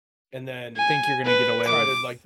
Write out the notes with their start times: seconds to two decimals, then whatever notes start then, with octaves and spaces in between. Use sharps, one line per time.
0.77 G#5
1.26 B4
1.68 D6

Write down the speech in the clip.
and then think you're gonna get away try with to like